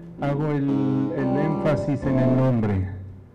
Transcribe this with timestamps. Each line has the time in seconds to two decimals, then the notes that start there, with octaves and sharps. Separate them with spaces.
0.18 G#1
0.68 G#2
1.17 C#2 G3
2.02 A#1 A3 C5